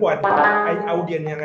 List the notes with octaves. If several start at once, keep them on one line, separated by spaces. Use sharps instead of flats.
G3
G#2
D3
G#3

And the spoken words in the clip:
puan, audien yang